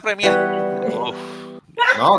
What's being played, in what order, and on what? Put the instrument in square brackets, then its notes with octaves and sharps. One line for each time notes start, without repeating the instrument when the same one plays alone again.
[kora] E3 G3 B3 F#4